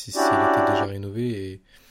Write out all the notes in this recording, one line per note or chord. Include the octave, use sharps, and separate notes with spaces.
C#4 D4 E4 F#4 G4 D5